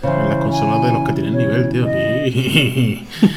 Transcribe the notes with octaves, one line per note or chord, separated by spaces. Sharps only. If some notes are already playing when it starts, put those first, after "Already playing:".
C#3 E3 C5
G#5
C#5
D#5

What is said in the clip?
en, las consolas de los que tienen nivel, tío. Aquí,